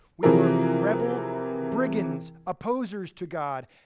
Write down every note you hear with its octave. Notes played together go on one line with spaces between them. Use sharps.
C3 E3 F3 E4 G#4 A#4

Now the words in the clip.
We were rebel brigands, opposers to God,